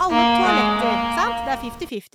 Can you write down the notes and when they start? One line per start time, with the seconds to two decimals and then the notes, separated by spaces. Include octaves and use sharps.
0.11 A#3
0.45 G#3
0.79 A#3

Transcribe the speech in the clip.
Alle toaletter, ikke sant? Det er 50-50.